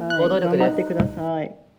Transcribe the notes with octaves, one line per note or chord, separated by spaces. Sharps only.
F#6
D#4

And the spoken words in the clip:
はい、行動力です頑張ってください